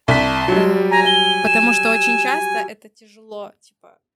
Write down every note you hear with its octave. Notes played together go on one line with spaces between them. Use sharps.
C2 A5 C6 B6
F#3 G3
G#5 A#5
G7
E7